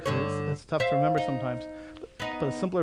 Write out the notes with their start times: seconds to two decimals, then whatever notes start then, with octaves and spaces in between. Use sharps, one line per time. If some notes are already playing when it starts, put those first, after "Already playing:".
0.06 G2 D3 C#5
0.80 C5 E5 F5
1.18 D#4
2.20 B3 D#4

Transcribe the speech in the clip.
because it's, it's, tough to remember sometimes, but, but a simpler